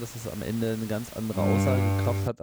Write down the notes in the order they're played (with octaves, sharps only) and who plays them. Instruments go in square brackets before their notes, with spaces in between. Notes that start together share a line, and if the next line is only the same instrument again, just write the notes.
[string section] G2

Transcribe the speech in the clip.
dass es am Ende eine ganz andere Aussagekraft hat